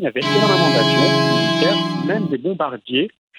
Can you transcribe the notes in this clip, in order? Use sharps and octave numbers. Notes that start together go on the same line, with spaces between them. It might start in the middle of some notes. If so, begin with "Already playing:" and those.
C#3 E3 F#3 D4 E4 G#5 C6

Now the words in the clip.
Il y avait énormément d'avions militaires, même des bombardiers